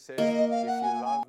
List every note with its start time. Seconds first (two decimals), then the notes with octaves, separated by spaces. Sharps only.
0.18 A#3 D#5
0.34 D#5
0.51 F5
0.67 F#5
0.82 G#5
1.05 G#5